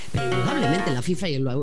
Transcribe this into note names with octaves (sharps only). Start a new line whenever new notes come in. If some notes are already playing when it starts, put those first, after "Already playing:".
A#3
F#3
C#4
A#3
A2